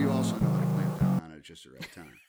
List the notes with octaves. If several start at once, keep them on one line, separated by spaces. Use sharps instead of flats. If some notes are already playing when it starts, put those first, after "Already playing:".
Already playing: A2 F3 A3 C4
C3 D#3 F#3
C#3 F#3